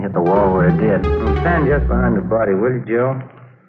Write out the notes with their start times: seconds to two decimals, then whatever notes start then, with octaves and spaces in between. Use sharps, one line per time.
0.14 E3
0.26 G4
0.36 D2 F#4
0.59 E3
0.69 G4
0.81 C#3
1.03 D2 G#4
1.25 D2 G4
1.36 F#4
1.48 E3
1.70 B1
1.93 F#3
2.14 A2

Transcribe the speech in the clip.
hit the wall where it did. Well, stand just behind the body, will you, Joe?